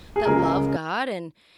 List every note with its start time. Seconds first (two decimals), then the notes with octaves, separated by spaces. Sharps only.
0.16 G#4
0.25 C#2 C#3 G#3 A#4